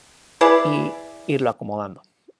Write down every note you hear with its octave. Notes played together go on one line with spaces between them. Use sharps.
E4 G#4 B4 D5